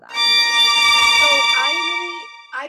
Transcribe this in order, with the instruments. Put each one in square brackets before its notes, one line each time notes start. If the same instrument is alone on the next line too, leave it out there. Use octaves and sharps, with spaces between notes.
[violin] A#5 D6